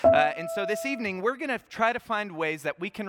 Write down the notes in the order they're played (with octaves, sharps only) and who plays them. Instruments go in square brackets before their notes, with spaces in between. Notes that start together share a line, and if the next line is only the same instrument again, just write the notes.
[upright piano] E5